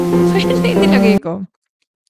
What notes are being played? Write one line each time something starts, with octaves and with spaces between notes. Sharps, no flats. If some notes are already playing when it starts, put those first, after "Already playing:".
Already playing: F3 C4
F3
F3
G3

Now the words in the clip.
So, yun na yung nilagay ko.